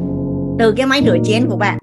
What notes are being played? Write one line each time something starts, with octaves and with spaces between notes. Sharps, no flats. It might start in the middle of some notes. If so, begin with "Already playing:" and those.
Already playing: F#1 F2 F3 B3
A#2 F#3 A#3 D#4